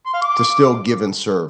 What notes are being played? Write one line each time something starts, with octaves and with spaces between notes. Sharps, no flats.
C6
F5
D6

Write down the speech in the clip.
to still give and serve.